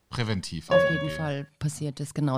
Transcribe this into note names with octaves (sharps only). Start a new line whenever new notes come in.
C#5